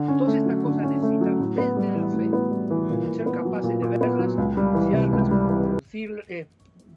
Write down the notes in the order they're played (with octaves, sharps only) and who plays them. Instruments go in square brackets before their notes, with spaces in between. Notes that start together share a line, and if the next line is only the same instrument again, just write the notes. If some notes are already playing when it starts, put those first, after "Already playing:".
Already playing: [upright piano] D3
C#4
A3
F#3
D3
C#4
A3
F#3
A2
B3
G3
E3
A2
B3
G3
E3
A#2
A#2
B3
F#3
A#2
A#2
B3
F#3
C#2
G3
E3
C3
C#2
G3
E3